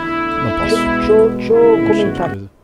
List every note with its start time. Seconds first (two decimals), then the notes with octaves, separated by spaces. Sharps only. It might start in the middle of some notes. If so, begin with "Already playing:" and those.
Already playing: E2 D3 A3 E4
0.58 B2 G#3 B3
1.53 D2 C#3 G#3 B3 E4
2.00 F#4